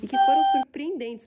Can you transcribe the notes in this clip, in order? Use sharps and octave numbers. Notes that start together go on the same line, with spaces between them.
G5